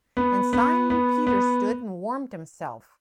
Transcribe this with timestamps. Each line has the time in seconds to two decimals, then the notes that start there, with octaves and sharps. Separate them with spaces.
0.17 B3
0.53 B3
0.90 B3
1.27 B3